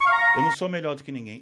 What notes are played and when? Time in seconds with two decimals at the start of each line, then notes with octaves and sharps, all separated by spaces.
0.01 C#6
0.06 F5
0.12 A#5